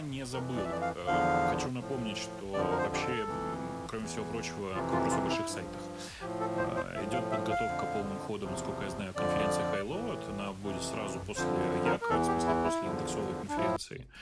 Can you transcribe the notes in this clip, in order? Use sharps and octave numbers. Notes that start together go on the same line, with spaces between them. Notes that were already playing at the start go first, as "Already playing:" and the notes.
F2 E3 A#4
D5
E5
D5
F5
E2 D3 F3 F5
A2 F3
F2 D3 F3 D5
A#4
C5
G4
A4
F2 E3
E2 E3
F2 C3 E3 F4
F4
F4
E4
G2 F3
A2 F3 G4
A4
C5
C5
A2 F3 E5
F5
E5
F5
F2 D3 F3
E2 C3 F3
F2 D3 F3 D5
A2 E3
F2 C3 E3
F2 D3 F3 C5
A#4
A#4
E2 E3 A4
G4
E4
E4
E2 D3 F3
D4
A2 F3 E4